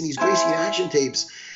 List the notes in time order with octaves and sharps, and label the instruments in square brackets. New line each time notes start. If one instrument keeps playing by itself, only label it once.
[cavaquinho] E4 C5 G#5